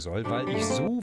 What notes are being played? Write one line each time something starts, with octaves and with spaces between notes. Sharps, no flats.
C3 G3 D4
G3
A3
A#3
C4